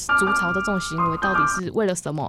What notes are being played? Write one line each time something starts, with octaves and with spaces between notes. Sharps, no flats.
D6 F6
D6 F6
C6 D#6
D#6 G6
D6 F6